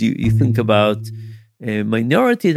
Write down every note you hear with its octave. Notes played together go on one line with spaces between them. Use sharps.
A2 F4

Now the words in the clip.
You you think about uh, minorities.